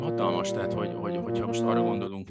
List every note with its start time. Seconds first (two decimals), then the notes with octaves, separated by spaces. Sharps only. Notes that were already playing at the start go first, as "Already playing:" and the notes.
Already playing: A#2
0.17 G3
0.44 A#2
0.69 F3
0.95 F3
1.20 A#2 A#3
1.32 G3
1.45 A#2 A#3
1.59 A#3
1.71 F3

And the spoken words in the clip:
hatalmas, tehát hogy, hogy, hogyha most arra gondolunk